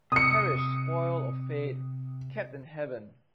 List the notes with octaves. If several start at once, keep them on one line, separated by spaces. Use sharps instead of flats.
C3 D#6 C#7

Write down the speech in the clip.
perish, spoil, or fade, kept in heaven